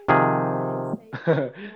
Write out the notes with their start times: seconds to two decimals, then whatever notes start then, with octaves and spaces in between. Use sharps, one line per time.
0.08 C3 D#3 F3 G#4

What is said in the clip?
how, could I say